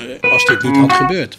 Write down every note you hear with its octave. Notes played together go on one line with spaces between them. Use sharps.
B4
F#6
C#3
F#4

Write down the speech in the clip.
als dit niet had gebeurd.